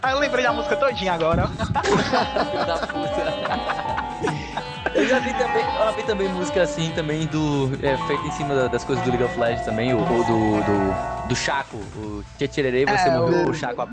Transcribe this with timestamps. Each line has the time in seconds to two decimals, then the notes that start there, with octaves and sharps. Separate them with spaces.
0.14 C#4
0.20 D4 D#5
0.48 D4 G#5
1.78 G#5
1.84 C4 G5
1.97 C#4
2.09 C4 G#5
2.39 D4
2.94 D4 G5
3.12 C#4 D#5
3.21 C4
3.31 D5
3.49 A#3 F#5
3.58 G#5
3.67 G5
3.85 A5
4.59 B3
4.86 B3
5.13 G#5
5.32 A3 G5
5.45 A#3 G#5
5.56 B3
5.67 C4 A5
6.22 C#4
6.33 C#4
6.40 D4
6.77 E3
7.87 E3 A5
8.01 C#6
8.14 C6
8.28 F#5
8.41 F5
8.96 F3 F#5
9.07 E3 F#5
9.18 F3
9.23 F#5
9.38 F5
9.50 E5
9.69 E5
9.88 E5
9.98 E3
10.05 F3 F5
10.20 A5
10.25 G#5
10.42 F#5
10.52 G3 E5
10.60 F#3 F5
10.79 E5
10.90 E5
10.96 F5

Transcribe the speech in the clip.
Ah, eu lembrei da música todinha agora. ó. Filho da puta. Eu já vi também, eu já vi também música assim também do. É, feita em cima da- das coisas do League of Legends também, o, o do, do. Do Chaco, o Tchê você É, morreu, o- Chaco AP.